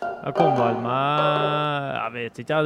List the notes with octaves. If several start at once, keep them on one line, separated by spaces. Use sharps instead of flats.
F5
G3 D#5 G5
F#3 A3 B3
B4 C#5 D5
G#3